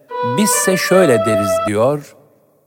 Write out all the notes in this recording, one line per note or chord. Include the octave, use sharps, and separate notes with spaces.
B4
D5
E5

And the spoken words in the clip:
bizse şöyle deriz diyor.